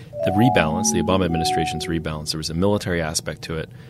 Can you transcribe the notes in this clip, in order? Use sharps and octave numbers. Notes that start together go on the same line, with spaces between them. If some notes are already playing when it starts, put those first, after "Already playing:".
D5
E5
F#5
A3 G#5
A3
F#4
D4
F#4 F#5
G#3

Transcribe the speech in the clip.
the rebalance, the Obama administration's rebalance. There was a military aspect to it